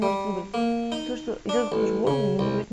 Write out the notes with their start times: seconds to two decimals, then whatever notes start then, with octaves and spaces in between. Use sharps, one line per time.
0.02 G3
0.54 A#3
0.92 D#4
1.49 D4
1.72 A1
2.07 C#3
2.39 C2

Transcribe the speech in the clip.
может выбрать то, что идет к Кудушборгу, мы выбрать